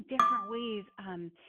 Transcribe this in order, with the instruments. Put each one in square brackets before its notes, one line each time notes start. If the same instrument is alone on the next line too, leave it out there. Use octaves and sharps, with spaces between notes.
[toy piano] D6